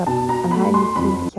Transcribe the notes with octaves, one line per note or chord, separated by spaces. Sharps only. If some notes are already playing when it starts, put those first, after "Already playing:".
B2 A5
A#5
F#3 A3 B5
C6
F2 B5